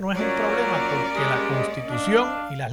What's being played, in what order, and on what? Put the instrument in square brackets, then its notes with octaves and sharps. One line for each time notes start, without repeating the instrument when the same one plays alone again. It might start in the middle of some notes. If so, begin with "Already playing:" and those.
[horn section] A#2 F#3 [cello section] A#3 C#4 D5 [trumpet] A#4 [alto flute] C#5
[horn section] G3 G#3 [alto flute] D#5
[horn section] D4 [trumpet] F5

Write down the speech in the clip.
no es un problema porque la constitución y las